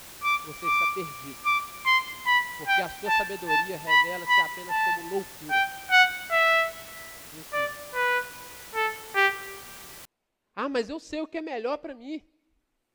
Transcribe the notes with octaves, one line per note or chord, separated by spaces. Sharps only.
D6
D6
D6
C6
B5
G5
A5
A5
B5
B5
A5
G5
F#5
E5
D5
B4
A4
G4